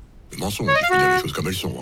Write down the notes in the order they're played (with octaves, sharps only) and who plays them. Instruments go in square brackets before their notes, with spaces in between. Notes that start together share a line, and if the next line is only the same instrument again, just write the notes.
[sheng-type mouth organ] C#5
D#5
F5
F#4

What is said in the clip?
le mensonge. Il faut dire les choses comme elles sont.